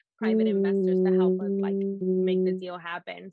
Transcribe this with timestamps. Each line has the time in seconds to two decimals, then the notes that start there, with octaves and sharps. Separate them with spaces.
0.21 A3
0.51 G3
0.81 F#3
1.41 G3
2.01 F#3